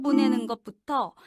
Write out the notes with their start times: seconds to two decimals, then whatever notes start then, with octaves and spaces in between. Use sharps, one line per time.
0.05 D4
0.09 E4
0.13 A3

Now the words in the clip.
보내는 것부터